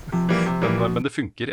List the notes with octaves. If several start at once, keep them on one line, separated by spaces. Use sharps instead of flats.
C3 F3
E3 G3 A#3
C3
E3 G3 A#3
B2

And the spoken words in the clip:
men, eh, men det funker.